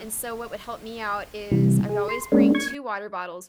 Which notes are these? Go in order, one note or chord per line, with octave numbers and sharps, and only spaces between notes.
C3 E3 G3
G#4
C6
G#3 A#3 C#4 D4
C#6 G#6